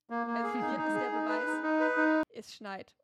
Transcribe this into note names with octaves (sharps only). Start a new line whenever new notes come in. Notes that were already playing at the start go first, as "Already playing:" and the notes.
A#3
A#3
G#4
D#4
D#4
G#4
D#4
B4
D#4
D#4
B4
D#4